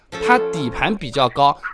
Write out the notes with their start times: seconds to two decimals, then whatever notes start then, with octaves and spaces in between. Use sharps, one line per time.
0.12 F3 C#4 A4